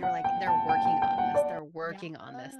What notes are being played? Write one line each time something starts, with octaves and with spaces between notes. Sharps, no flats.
F#5
G5
A5
G5
G5
G5
F#5
D5